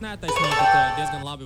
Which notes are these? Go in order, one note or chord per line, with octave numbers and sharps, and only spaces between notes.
B4
C#5
D5
A4
G5